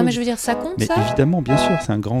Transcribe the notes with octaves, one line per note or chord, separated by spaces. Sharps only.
G#2 G#3 B3
A5
E2 B2 G#3 E5 G#5
E2 B2 G#3 E5 G#5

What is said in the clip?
Non, mais je veux dire, ça compte Mais ça évidemment, bien sûr, c'est un grand,